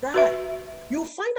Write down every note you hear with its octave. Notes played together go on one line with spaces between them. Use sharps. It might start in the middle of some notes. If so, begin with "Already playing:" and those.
F#4 B4 E5